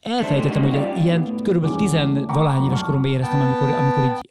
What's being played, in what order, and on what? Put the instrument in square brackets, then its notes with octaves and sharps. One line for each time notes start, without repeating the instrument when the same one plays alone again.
[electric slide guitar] A3 D4 C5
G#3 D4 F#4 G4 C5
G2 A#3 D#4 F#4 G4
G3 C#4 F4 G4 D5 F5
[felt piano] A2 B3
E2 E3 G3 G#3 C#4 D6
A3
F#5 G5 A#5 B5 C#6 D6
C2 F#2
A5 C#6 F6
[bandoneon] B3 G5 A5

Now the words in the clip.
elfelejtettem, hogy ilyen körülbelül tizenvalahány éves koromban éreztem, amikor, amikor, így,